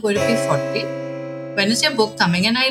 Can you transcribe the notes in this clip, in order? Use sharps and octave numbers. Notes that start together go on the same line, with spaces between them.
C#3 C4 E4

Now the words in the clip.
going to be 40. When is your book coming? And I